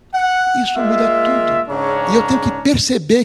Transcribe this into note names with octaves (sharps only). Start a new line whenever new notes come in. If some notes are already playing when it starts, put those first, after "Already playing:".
F#5
G#3 A#3 F4 E5
G#2 C#3 C#4 D4 C#5 A#5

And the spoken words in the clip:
Isso muda tudo. E eu tenho que perceber